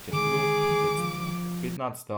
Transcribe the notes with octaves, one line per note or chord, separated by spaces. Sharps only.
D3 D#3 G#3 G#4 D6
F3